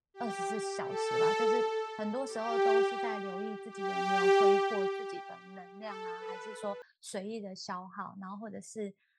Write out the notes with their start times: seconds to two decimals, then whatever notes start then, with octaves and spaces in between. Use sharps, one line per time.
0.14 G4
0.86 A4
2.28 G4
3.70 G4
5.84 A4
6.20 B4